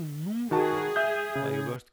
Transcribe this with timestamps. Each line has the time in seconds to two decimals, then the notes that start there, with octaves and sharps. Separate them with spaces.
0.51 D#3 F#4 G#4 A5
0.96 E5 D#6 G6
1.35 C#3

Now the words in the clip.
nunca, pá, eu gosto